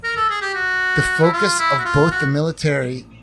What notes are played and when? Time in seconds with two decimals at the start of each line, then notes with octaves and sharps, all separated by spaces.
0.04 A#4
0.17 A4
0.30 G#4
0.42 G4
0.55 F#4
1.23 E4
1.33 F4
1.59 E4
1.79 F#4
1.85 F4
2.11 F#4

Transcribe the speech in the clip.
the focus of both the military